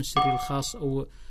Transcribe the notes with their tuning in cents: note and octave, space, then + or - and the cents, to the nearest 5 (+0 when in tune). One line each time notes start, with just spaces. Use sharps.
F#5 -10 D6 +0